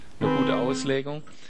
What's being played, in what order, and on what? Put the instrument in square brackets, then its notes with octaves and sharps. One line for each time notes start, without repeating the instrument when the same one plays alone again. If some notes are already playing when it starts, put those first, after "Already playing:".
[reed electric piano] D#3 G#4 B4 [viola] C4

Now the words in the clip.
eine gute Auslegung